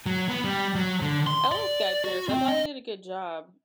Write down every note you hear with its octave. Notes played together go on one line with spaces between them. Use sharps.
F#3
B3
G3
F#3
D3
C6
D5
F#4
C4
D#5